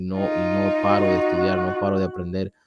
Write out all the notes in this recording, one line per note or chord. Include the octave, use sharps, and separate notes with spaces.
D#4 F4
F#4